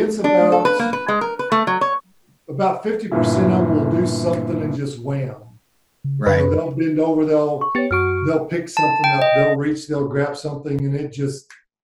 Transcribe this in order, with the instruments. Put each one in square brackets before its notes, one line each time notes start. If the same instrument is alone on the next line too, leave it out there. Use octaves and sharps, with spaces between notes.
[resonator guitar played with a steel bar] D4
A4
B4
A#3
B4
G#3
A#4
B4
A3
F#3
C#5
[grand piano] G1 A#2 E4
[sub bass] C#3
[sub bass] F#2 [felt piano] B4
[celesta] C#6
[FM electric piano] B3 G4 A6 [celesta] C#5 C#7
[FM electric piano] F#2 F#4 C#6 [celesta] F6 D7
[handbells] A5
G5
D#5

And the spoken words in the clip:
It's about about 50% of them will do something and just wham. Right. You know, they'll bend over, they'll they'll pick something up, they'll reach, they'll grab something, and it just